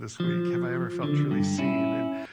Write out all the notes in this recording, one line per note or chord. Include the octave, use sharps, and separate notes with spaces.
F3
D3
G2
C#4 E4